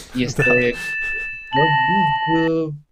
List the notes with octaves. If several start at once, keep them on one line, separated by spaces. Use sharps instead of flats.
A6 E7
A5 A#6 F#7